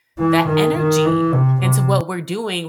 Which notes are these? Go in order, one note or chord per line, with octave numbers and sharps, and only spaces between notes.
E3
D#3
D#3
E3
C3
C3